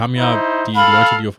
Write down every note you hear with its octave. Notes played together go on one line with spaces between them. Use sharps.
D#4 E4 C5
A4 F5 B5